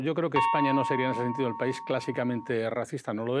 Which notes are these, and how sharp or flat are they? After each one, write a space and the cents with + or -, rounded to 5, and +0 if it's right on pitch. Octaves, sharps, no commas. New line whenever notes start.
A#5 -25 C#6 +5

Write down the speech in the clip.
Yo creo que España no sería en ese sentido el país clásicamente racista, no lo